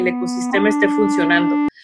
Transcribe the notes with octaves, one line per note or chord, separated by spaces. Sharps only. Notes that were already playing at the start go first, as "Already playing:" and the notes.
Already playing: B3
C4
D4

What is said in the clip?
el ecosistema esté funcionando.